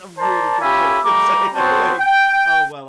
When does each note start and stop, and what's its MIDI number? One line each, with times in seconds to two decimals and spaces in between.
0.18 0.58 70
0.18 0.58 72
0.18 0.58 74
0.18 0.58 81
0.60 0.98 61
0.60 0.98 65
0.60 0.98 67
0.60 0.98 76
0.60 0.98 80
0.60 0.98 83
1.04 1.48 55
1.04 1.48 57
1.04 1.48 82
1.04 1.48 86
1.54 1.93 59
1.54 1.93 60
1.54 1.93 66
1.54 1.93 72
1.54 1.93 73
1.54 1.93 81
1.98 2.65 79